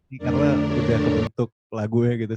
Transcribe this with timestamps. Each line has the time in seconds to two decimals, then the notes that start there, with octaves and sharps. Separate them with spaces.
0.18 F2 D3 A3 D4 A#4 D5
0.63 A4 C#5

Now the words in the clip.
karena udah kebentuk lagunya gitu.